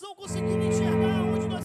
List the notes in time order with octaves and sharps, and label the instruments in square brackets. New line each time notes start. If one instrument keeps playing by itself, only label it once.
[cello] F2 A2